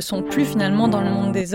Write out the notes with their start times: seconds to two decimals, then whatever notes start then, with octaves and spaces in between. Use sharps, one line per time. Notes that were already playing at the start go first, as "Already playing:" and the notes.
0.13 A3 D4
0.29 G3
0.36 D3 A3
0.60 D3 G3
0.83 A#2 F3
1.01 F3
1.06 A#2 G3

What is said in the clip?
sont plus finalement dans le monde des